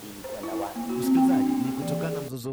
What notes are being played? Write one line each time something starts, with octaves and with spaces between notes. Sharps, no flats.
C5
E4
A#3
F#4
C4
G5
D4
A#3
G4
E3
G#4